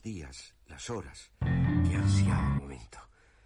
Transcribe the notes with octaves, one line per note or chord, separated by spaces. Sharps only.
F1 C3
E1 F2 D4
D2 G2 G3
E1 A#1
C#2 C#3